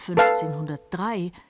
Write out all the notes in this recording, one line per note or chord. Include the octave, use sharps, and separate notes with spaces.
A4 B4 F5 A5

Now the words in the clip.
1503